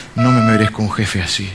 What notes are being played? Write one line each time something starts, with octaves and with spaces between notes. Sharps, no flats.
E5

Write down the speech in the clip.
no me merezco un jefe así.